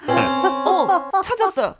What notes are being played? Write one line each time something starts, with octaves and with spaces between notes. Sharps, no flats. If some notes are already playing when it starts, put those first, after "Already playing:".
C4 C#4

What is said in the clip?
네. 어, 찾았어요.